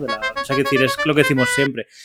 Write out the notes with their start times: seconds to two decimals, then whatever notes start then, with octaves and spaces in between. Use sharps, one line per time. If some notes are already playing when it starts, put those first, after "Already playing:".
0.08 C#5
0.22 C5
0.36 C#5
0.51 C#5
0.65 C#5
0.76 D5
0.86 C#5
0.98 D5
1.23 C5
1.38 B4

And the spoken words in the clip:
De la, o sea, que decir, es lo que decimos siempre.